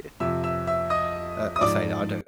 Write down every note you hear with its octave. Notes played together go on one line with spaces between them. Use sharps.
F2 C3 F3 E5 E6
E5 E6
E5 E6
D#5 D#6
D#6
G#2 F3 D5 D6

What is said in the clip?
yeah. uh, I say that I don't.